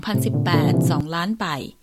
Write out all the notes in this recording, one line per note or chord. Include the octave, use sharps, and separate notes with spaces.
A2 C3
A#2 D3
A#2 D3
F3
C3 E3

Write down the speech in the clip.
2018 2 ล้านใบ